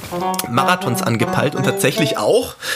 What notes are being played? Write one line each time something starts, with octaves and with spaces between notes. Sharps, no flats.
F3
F#3
F#3
G3
F#3
F3
F#3
F#3
G3
A3